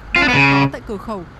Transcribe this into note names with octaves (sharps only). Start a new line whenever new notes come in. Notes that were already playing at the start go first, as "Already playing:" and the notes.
F4
D4
B3
C#3